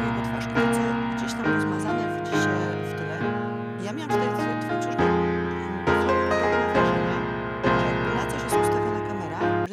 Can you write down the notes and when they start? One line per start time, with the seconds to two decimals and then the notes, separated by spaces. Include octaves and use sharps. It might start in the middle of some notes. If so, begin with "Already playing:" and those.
Already playing: C2 A#2 A#3
0.55 C2 A#2 A#3 A#4
1.44 G#2 D#3 G#3 A#4
1.88 F4
2.32 G#2 D#3 G#3
3.20 A#2 G#3
4.09 A#2 G#3 G#4
4.39 D#4
4.69 F4
4.99 F2 F3 G#3 G#4
5.87 F2 F3 G#3 A#4
6.09 C5
6.31 D#5
6.43 G#4
6.52 A#4
6.74 C2 A#2 F3 G#3 C5
7.63 C2 A#2 F3 G#3 C5
8.07 A#4
8.51 G#2 F3 G#3 G#4
9.40 G#2 F3 G#3 F4